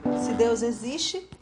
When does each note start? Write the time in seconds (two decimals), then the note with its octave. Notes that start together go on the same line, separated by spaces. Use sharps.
0.05 B3 D4
0.21 B3